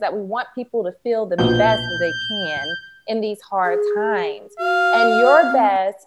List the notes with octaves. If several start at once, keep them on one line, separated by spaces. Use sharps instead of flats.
A#1 B2 F3 G6
G#4
F#4 F5
C4